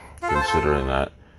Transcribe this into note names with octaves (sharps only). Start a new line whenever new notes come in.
F4
A4
C5
A5
A4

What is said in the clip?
considering that